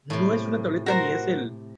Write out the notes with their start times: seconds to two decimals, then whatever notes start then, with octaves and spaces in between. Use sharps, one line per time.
0.10 A2 C3
0.86 F#4 A#4 C5